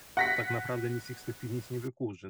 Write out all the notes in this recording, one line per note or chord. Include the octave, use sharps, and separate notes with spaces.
F#5 A#6 B6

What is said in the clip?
to tak naprawdę nic ich z tych piwnic nie wykurzy.